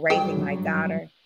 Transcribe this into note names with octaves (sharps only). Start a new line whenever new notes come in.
G2 F#3 G#4 A4 G5